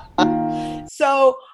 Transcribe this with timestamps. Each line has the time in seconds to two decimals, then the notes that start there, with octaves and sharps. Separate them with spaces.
0.18 D#3 A#3 F4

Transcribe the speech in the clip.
so